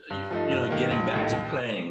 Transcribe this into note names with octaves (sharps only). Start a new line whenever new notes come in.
G2
F3 A3 D#4
G2
D#3 A#3
A#1
A2 A3 D#4 G4
D#2